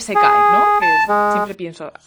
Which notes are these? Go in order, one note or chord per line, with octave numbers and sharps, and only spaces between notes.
G#4
A5
G#3